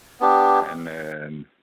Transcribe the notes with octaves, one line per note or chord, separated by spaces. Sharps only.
B3 D4 G4